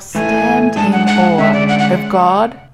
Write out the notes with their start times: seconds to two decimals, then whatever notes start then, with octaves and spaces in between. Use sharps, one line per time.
0.15 A2 E3 A3 G#5
0.76 G#2 G#3 D4 G#4 A5
0.92 F#5
1.07 F#5
1.38 D3 G#3 C#4 G#4 E5
1.53 D5
1.69 F#5
1.79 F#5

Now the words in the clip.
stand in awe of God